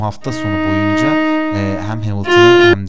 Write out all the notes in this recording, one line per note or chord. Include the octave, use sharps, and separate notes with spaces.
D#4
F4